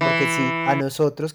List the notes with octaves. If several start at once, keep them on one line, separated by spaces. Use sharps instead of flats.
E3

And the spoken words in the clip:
porque si a nosotros